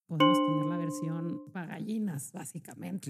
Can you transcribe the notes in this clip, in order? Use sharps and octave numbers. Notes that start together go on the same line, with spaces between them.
D4 C5 C6 C#7 F#7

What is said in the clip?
podemos tener la versión para gallinas, básicamente.